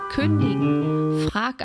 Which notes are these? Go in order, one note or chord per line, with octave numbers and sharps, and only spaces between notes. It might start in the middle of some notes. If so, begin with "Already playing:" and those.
Already playing: G4 B4
G#2
C#3
D3
D#3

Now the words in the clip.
kündigen, frag